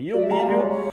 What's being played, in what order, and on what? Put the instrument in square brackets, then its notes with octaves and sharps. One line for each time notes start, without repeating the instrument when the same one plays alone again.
[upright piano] F#3 [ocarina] D5
[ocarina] E5
[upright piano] G3 [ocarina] A#5
[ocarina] F5
[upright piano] G#3 [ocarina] D5
[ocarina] C#5
C#5